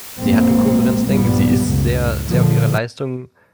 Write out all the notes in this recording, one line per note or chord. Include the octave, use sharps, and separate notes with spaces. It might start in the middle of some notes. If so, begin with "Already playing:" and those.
A1 F2 G#3 A#3 C4
A#1 G2 F3 G3 B3
C#2 F#2 A2 C#3
A#2 D3 F3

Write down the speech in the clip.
sie hat ein Konkurrenzdenken, sie ist sehr, sehr auf ihre Leistung